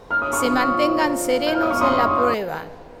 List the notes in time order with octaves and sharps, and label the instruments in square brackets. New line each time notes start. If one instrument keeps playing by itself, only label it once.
[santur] C#4 [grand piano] F6
[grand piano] D#6
C#6 F6
[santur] F3
C#5
F5
[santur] C#4 [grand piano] G6
[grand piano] F6
D#6
C#6 F6
[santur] G3 [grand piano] C6 D#6
[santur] F4